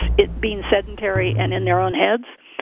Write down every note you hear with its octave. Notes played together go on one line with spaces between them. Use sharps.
A#1
A2